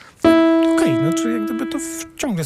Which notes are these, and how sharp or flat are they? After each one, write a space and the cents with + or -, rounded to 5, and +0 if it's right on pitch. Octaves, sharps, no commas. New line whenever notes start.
E4 -10